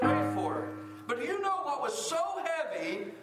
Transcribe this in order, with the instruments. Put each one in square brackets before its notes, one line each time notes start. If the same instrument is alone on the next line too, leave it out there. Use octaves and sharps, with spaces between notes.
[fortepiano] G#2 C5